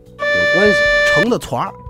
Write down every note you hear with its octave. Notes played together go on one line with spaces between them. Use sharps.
D5